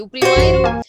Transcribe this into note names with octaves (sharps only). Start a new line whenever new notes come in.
F#4 G4 C5
A1 F#2 C#7
A#3 G#5